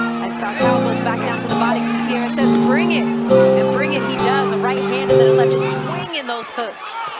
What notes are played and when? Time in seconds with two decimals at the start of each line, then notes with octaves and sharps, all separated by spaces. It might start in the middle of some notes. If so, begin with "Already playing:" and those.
Already playing: D#3 A#3 F4 A#4
0.59 A#1 A#2 G#3 C4
1.49 D#3 A#3 D4 G#4
2.39 D#2 D3 G#3
3.29 C2 C3 F3 C4 G4
4.18 D3 G3 D4 G4
5.09 D2 C3 G3 C4 D#4